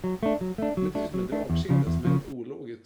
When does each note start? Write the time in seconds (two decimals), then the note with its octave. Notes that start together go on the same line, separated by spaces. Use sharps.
0.04 F#3
0.23 A3 D4
0.41 F#3
0.58 A3 D4
0.77 F#3
0.95 A3 D4
1.14 F#3
1.32 A3 D4
1.50 E2
1.69 C#3 F3
1.87 E2
2.05 C#3 F3